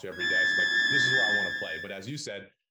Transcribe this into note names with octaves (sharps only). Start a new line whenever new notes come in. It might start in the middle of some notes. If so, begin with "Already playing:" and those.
G#6 A6